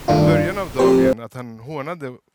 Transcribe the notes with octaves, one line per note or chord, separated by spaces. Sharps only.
G2 D#3 A3 D4 F4
F3 C4 G4 C5